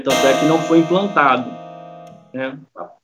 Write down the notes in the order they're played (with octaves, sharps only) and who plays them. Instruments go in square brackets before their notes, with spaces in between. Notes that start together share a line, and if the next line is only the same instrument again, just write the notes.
[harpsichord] E3 A#3 C4 D#4 C5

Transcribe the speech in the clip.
Tanto é que não foi implantado. Né?